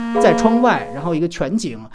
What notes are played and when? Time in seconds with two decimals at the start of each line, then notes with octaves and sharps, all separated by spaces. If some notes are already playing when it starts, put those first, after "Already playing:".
Already playing: A#3
0.15 G#4 B4 F5 B5